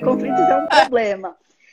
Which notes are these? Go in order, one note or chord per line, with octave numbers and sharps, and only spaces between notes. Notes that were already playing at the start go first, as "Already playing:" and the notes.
Already playing: D#3 G#3 C4
E5 F#5